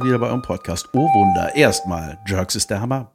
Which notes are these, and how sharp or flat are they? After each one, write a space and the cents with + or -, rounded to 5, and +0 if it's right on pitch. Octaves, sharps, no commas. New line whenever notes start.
D#6 -20
G5 +0